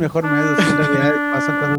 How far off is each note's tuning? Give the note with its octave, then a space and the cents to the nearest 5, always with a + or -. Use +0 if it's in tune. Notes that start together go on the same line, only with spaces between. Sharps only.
D4 -10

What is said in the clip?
mejor mes, es que en realidad pasan cosas